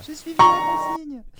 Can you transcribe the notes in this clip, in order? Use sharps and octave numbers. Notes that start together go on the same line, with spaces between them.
A#5 C#6